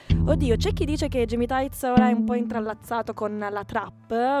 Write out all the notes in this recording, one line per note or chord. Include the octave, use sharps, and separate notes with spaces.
F#1 E2
A3